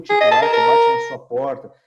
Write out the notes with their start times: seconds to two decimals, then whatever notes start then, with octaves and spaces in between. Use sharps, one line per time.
0.10 G#4
0.21 D#5
0.31 A5
0.42 A#4
0.53 A#4